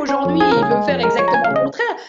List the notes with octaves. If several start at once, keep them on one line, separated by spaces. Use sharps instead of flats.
C#4
F2
F3 G#4
A#4
C#3
G#4
G#3
F2
G#3 A#4
F3 C#5
A#5
C#4 G#5
F5
C#3
D#5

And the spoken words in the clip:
Aujourd'hui, il veut faire exactement le contraire.